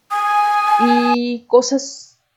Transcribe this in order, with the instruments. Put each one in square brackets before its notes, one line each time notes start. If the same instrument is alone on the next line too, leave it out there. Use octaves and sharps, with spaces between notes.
[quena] G#5 [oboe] D#6